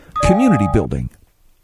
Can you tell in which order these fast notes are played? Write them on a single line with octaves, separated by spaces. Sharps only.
D#6 D5 G#5 G5 F5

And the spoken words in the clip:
community building.